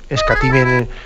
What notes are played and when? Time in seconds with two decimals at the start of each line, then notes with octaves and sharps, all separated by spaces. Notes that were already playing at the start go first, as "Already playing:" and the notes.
0.17 D#5
0.29 B4
0.35 G#4
0.41 A4
0.52 E4
0.64 E4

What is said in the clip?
escatime